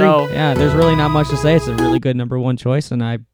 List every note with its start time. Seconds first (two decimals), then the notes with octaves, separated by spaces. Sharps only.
0.19 B4
0.56 D1 E2 F#3 A4 E5
0.82 B1 E4 D#6
1.30 G#4
1.78 E4 G#5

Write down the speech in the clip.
So- yeah, there's really not much to say. It's a really good number one choice, and I,